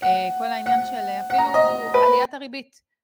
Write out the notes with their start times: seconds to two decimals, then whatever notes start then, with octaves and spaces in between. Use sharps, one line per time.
0.02 F#5
0.66 F#5
1.30 F#5
1.38 A#5
1.54 D#5
1.94 B4